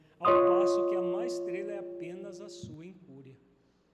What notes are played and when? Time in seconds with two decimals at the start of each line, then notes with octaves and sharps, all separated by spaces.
0.25 F4 C#5 D#5 C6 D#6